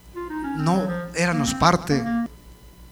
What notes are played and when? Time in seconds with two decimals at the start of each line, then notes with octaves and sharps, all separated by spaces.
0.15 F4
0.29 D#4
0.44 C#4
0.58 C4
0.73 F#3
0.87 F3
1.31 A#3
1.46 C4
1.90 A#3
2.04 A#3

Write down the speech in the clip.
no éramos parte,